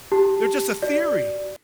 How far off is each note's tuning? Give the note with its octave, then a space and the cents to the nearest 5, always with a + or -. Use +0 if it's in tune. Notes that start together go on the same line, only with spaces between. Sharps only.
G4 +0 A5 +0
F#4 +20 D5 +0